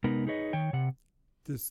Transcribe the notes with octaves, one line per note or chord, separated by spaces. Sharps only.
C3 G#3 B3 D#4 A#4 B4
D#4 G#4 B4 C#5 D#5
D#3 C#5 G5
C3 F#5